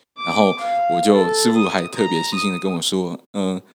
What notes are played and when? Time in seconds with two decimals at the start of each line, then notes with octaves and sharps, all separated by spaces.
0.18 D6
0.59 F5
1.12 A4
1.56 D#6
1.96 A#5
2.34 D#6